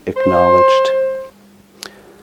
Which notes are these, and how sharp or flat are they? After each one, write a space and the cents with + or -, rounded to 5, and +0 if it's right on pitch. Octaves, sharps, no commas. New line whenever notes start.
C5 +20